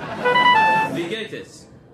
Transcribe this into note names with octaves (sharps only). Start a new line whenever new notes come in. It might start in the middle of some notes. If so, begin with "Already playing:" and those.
B4
B5
B5
A5